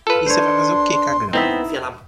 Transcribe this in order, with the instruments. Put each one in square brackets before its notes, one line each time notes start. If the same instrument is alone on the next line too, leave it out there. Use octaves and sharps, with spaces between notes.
[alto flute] F4 [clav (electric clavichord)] A4 B4
[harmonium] D4 [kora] C5 C#5 [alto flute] C6
[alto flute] B3 [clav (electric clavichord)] C4 [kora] D#4 E4 E5